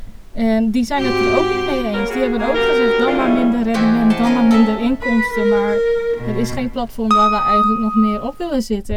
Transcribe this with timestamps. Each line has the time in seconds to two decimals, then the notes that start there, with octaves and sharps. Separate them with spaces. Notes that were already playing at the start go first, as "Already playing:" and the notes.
0.96 G#2 C4 F#4 G4 C6
1.94 A#3 B3 C#4 A#4
2.09 F#4 G#4
2.39 A#3 G#4
2.55 F#2 B3 G4 A#4
3.07 A2 E3 D4 F4
3.19 F3 G3 G#3 C#4 D#4 E4
3.74 E3 G#3 C4 F#4 G4
4.10 B4 F#5 A5 C6
4.24 C#4 G#4 A#4 D#5
4.51 A4 D#5 E5
5.01 B4
5.33 A#4
5.67 A#4
6.18 B2
7.11 D#6